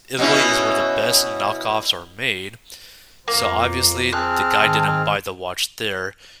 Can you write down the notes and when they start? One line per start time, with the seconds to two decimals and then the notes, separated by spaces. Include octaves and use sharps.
0.18 B2 C#4 E4
3.28 F2 F3 A#3
4.13 C4 G#4 A5 F6 F#6
4.60 G#2 D#3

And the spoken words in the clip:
Italy is where the best knockoffs are made, so obviously the guy didn't buy the watch there.